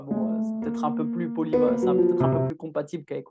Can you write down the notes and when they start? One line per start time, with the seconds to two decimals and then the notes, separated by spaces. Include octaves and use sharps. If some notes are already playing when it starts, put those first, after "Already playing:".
0.11 G#3
0.16 A3
0.62 A#3
1.53 B3
1.68 A#3
1.82 F#3
1.98 F3
2.20 C3
2.32 C3